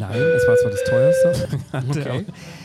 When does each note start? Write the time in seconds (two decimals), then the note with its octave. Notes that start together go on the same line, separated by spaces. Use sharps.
0.14 B4
0.76 C5